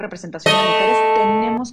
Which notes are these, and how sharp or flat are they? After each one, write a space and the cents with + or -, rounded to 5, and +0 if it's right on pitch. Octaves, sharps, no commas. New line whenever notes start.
A3 +0 D#5 +0